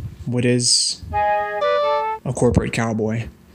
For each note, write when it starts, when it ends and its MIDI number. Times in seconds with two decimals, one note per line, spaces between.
1.11 1.57 68
1.11 1.57 75
1.61 1.75 71
1.61 1.99 74
1.81 2.13 69